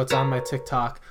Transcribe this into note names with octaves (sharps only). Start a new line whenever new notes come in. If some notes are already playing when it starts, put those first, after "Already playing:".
A#4 B4 C#5 A5 A#5